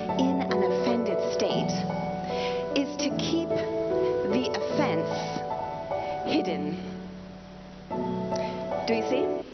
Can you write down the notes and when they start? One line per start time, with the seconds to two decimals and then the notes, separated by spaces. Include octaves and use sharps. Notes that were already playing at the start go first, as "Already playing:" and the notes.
Already playing: F#2 F#3 A3 D5 F#5
0.09 E5 A5
0.49 F#4 B4
0.70 D5
0.79 E5
0.88 A4 D5
1.09 B4 E5
1.49 E2 B2 F#3 A3 D5 F#5
1.90 D5 F#5
2.29 B4 E5
2.71 D4
2.99 D4
3.10 E2 E3 A3 E4
3.50 E4 A4
3.90 F#4 B4
4.30 A4 D5
4.61 D5
4.70 A2 E3 A3 B4 E5
5.10 D5 F#5
5.50 E5 A5
5.91 D5 F#5
6.31 F#2 F#3 A3
7.91 B2 F#3 A3 E5 A5
8.31 E5 A5
8.71 D5 F#5
8.91 E4 A4
9.11 D4 F#4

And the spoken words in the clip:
in an offended state is to keep the offense hidden. Do you see?